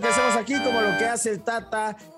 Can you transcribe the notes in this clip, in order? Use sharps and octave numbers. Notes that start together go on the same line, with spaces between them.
D5 F5 G#5 B5 D6
G2 G5 G6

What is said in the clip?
que hacemos aquí como lo que hace el Tata